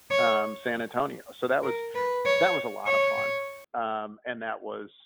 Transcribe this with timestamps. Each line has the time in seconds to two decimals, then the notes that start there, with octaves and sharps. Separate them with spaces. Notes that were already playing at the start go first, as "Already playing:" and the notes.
0.11 C#5
1.63 A#4
1.95 B4
2.25 C#5
2.86 C#5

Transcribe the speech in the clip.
um, San Antonio. So that was that was a lot of fun. Um, and that was,